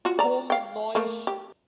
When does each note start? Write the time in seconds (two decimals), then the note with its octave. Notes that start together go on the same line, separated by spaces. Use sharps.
0.05 F4 F#4
0.19 D5 A#5
0.50 F5 G5
0.95 A3 A#3
1.27 G4